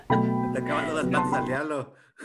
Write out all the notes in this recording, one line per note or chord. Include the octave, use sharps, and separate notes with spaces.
B2 F#3 A3 G5 B5
C3 F#3 B3
A5 C6
G5 B5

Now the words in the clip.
me está acabando las patas al diablo.